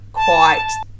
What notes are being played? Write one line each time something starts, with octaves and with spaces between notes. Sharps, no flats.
A5